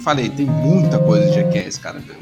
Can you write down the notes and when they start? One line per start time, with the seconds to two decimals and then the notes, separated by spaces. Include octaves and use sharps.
0.12 C#3
0.47 D#3
0.83 F3
1.08 F3
1.32 F#3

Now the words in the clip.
falei, tem muita coisa de Jackass, cara.